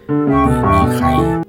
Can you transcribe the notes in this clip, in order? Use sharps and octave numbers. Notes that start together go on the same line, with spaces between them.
D3 A4
C#3 E5 G5 C#6
B2 A4
G2 E5 G5 C#6
B2 A4
B2 E5 G5 C#6
E3 A4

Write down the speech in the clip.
เหมือนมีใคร